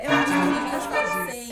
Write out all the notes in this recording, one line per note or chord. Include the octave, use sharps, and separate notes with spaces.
C3 D4 A#4
F2 C#4
G2
A4 D5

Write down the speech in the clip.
É, Eu é acho que estudo foi que eu fala falo disso. sempre.